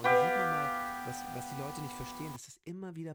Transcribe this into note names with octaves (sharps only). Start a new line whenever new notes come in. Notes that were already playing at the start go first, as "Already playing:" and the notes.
B3 G4 F5